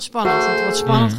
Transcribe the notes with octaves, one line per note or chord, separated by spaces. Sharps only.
A3 F#4 G#4 C5